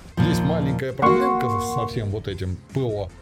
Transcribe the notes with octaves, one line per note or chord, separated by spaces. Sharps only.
D#2 A#2 F3
A#3 F#4 F#5 C6 C#6